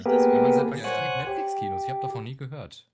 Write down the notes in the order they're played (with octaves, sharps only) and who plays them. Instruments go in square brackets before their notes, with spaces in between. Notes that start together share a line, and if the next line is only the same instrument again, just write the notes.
[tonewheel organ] A#3 B3 G4 G#4 A#4 B4
C5 C#5 F#5 G#5 F#6
G4